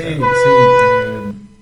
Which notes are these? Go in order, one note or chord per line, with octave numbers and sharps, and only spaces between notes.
B4